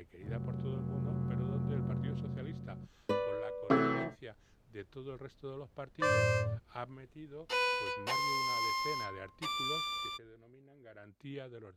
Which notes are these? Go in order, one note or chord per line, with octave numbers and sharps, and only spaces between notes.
F1 F#3
B4 D5
C3 E3 F#3 A3
F#2 A2 D3 C5 D5
B4
C6
D6